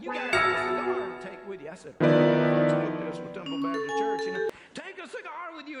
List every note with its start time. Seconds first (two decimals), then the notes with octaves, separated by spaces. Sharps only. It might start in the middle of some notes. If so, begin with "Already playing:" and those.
0.06 B3 G#4 A5
0.33 F#4 E5 E6 F6 G#6 A#6 C#7
2.00 D#3 F3 B3 E4 B4 D5
3.46 C#4
3.62 C#6
3.74 A4
3.89 G#5
4.19 A4
4.35 G4